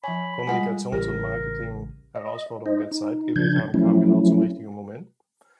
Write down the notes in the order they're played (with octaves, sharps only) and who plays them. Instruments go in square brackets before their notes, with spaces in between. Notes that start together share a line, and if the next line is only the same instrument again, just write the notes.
[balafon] F3 G#5 [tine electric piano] C#5 [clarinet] B5
[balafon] G3 F#5 G#5 [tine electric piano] G#3 F4 D#5
[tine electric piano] A1 C#3 [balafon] G4 [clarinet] A#4
[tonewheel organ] D#5
D#4 C5 D#5
D#4
C#3 F3 D4 G6 G#6
F3 F#3 A3 C#4 E4